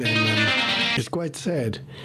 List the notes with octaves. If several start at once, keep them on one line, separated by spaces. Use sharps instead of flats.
D#4
D#4
D#4
D4
C4
A#3
G3
A#3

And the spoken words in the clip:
And um, it's quite sad,